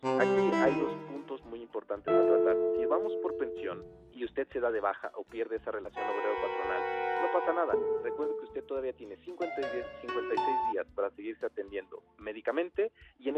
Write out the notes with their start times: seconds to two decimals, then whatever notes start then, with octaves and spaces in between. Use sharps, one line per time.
0.04 C3
0.20 G3
0.36 G3
0.52 E4
0.66 D#3
2.08 F4 A4 E5
5.96 F#4 A#4 B4 F#5 G5
7.73 A4
9.42 F5
9.62 C#5
10.08 F#4
10.37 A5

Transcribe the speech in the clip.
aquí hay dos puntos muy importantes a tratar. Si vamos por pensión y usted se da de baja o pierde esa relación obrero-patronal, no pasa nada. Recuerde que usted todavía tiene 50 y 56 días para seguirse atendiendo médicamente y en